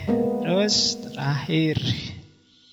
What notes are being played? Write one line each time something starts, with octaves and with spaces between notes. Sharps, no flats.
G#3 A#3 B3